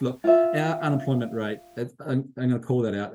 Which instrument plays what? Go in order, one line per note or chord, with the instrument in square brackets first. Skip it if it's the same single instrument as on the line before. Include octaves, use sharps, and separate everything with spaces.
[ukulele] F4 E5